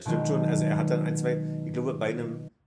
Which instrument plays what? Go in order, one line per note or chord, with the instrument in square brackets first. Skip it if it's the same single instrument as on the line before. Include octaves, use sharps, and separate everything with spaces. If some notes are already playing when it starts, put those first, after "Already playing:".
[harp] B2 D#3 F#3 G#3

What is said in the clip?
stimmt schon. Also er hat dann ein, zwei, ich glaube bei einem,